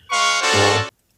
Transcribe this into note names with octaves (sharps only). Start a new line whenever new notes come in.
G#3 B4 F5 C#6
C#4 F4 F#4 A4 C5 D5